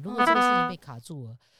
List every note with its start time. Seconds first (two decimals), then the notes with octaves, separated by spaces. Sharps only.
0.19 B3
0.27 E4
0.35 B3